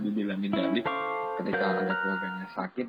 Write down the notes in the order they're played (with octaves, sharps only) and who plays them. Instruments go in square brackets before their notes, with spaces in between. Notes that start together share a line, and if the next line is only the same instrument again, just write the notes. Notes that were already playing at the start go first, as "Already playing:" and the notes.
[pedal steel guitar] C#4 E4
A4 C5 F5 C#6 D6
F#3 A#4 B4 F5 G6
A#5 F6 F#6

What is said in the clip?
dibilangin dalik ketika ada keluarganya sakit